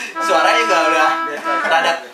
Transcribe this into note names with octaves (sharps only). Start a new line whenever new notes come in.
E4
E4
D4
C4